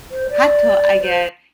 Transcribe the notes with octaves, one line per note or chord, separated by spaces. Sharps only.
C5
D5
C5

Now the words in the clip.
حتی اگر